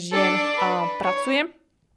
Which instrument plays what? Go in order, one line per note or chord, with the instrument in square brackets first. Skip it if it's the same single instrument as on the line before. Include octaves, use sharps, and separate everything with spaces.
[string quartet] D4 [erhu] A4
[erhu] B4
C#5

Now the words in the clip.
žien pracuje.